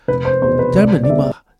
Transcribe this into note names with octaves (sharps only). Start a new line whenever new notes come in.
F1 B4
C5
E2 C5
B2
B4
C2 D5
D5
C3 G#3 B3 E5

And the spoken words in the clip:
家人们，你们